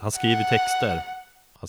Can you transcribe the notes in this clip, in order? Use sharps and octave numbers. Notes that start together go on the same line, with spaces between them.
F#5